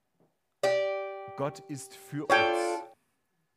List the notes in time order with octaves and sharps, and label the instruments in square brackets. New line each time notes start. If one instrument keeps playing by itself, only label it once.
[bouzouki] G4 D5
[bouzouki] D4 F4 A4 [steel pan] C#5 G5